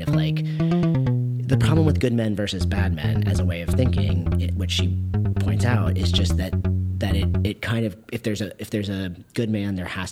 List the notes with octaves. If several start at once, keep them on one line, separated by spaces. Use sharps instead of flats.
D3
D#3
E3
F3
E3
C3
B2
A#2
A2
G2
F2
F2
F2
A2
G#2
G2
F2
F#2
F2
F#2
F2
G2
F#2
E2
F2
F#2
G#2
G2
G2
G#2
G2
G#2
F#2
F2
F#2
F2
E2
F#2
F#2
E2
F2
F#2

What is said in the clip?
of like the problem with good men versus bad men as a way of thinking it, which she points out is just that that it it kind of if there's a if there's a good man there has